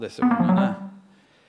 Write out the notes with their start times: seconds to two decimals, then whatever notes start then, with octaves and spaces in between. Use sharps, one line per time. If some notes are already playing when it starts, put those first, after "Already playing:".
0.22 B3
0.31 A#3
0.40 F3
0.49 F#3
0.58 G3